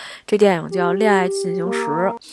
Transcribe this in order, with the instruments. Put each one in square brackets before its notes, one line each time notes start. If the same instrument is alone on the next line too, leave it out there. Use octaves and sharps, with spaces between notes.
[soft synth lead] G4
[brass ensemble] A#3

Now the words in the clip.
这电影叫《恋爱进行时》，